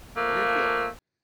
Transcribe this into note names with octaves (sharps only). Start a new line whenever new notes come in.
F3 A3 A#3